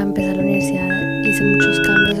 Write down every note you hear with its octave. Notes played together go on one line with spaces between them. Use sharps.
E7
E7
G#6
E7
F#6
F#6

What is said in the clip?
empezar la universidad hice muchos cambios